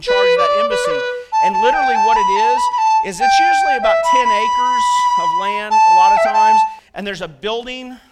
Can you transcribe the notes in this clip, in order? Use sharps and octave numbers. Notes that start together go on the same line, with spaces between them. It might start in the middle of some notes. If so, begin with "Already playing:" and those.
B4
D5
B4
D5
B4
A5
A5
G5
A5
B5
A5
B5
B5
A5
G5
E5
B5
B5
A5
E5
G5
A5